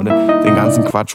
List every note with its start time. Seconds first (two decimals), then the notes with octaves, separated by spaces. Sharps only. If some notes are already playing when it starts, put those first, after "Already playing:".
Already playing: G3
0.10 A#3 E4 E5
0.29 D#4 D#5
0.47 C3 D#4 D#5
0.65 D4 D5